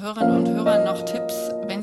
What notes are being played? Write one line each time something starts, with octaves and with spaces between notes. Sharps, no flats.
F3 A#3 C#4 F5
D#5